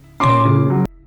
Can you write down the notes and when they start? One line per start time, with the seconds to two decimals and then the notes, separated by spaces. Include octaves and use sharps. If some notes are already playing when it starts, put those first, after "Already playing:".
0.20 C#4 C6 D6
0.45 C#3
0.70 F#3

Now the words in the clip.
elle